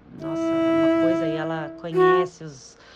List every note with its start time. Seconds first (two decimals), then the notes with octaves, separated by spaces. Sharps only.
0.23 E4
1.94 F#4